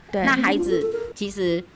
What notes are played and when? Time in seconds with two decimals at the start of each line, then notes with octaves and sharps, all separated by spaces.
0.22 A3
0.35 C4
0.46 D4
0.57 F4
0.70 A4
0.82 A4
0.92 A#4